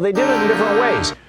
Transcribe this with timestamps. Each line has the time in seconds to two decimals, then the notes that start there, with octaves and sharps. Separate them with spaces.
0.15 D3 A3 D4 D#4 G4 A#4
0.30 A#3
0.35 C4
0.54 A#3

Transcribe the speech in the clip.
they did it in different ways.